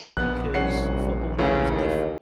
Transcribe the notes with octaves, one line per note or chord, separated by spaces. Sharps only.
A#1 B3 F#6
C2 C#4 F#5 C7
D2 C#3 E3
D#2